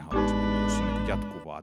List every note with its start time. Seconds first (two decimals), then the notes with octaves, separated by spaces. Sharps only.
0.11 A1 G#3 B3 D4 D#4 G4 B4 D6